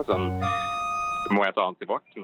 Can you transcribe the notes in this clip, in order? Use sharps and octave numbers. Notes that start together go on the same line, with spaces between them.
F#2 F#5
F5 D6 D#6